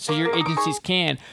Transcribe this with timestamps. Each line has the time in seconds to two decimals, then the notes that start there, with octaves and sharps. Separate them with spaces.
0.08 A#3 D6
0.25 A#3
0.33 D6
0.40 D#4
0.46 D6
0.57 G#4 C#6